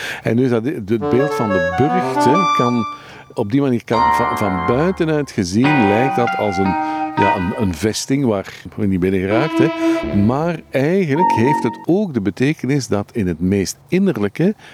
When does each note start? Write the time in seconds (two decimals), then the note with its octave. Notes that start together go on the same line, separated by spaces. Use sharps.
1.01 D3
1.19 C#5
1.30 A4
1.49 C#5
1.72 F#5
1.88 B3
2.01 C3
2.15 D4
2.34 D6
3.93 D2 D5 A#5 C6
5.64 F#3 D#4 B4 G5
6.27 F5
6.66 D#4
7.17 D#4 B4 A#5
9.31 E4
10.03 D2
11.15 F#1 A5 A#5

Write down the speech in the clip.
En dus dat, het beeld van de burcht hè, kan op die manier kan, van, van buitenuit gezien lijkt dat als een, ja, een, een vesting waar we niet binnen geraakt. Hè. Maar eigenlijk heeft het ook de betekenis dat in het meest innerlijke